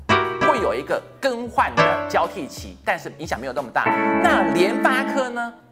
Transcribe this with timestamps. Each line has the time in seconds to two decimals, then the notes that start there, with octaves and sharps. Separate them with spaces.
0.09 E4 F#4 G4 A#4
0.41 E4 G4
1.77 D4 E4 C5 C#5 E5
3.86 G#3 A3 C#4 E4 A4